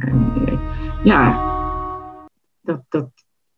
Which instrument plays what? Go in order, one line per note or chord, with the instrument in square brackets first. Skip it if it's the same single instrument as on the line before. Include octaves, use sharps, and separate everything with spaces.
[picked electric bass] D#1 B1 [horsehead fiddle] D#4
[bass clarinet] F#4